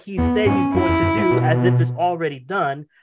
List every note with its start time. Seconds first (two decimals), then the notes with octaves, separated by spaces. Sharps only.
0.17 E2 B3
0.46 G#2 C#4
0.74 F#2 E4
0.89 E2
1.03 F#2
1.17 G#2
1.31 B2